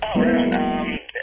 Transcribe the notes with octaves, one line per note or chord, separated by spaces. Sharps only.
F#3 G#3 A#3 B3 E4 E5